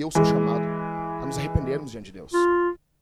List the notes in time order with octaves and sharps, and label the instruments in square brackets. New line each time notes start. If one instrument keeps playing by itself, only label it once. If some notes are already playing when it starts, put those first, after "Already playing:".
[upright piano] E3 G#3
[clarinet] F4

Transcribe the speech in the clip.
eu sou chamado a nos arrependermos diante de Deus.